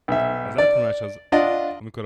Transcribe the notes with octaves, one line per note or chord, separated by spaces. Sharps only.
B1 E5
D5
D4 F4 D5 D#5 F#5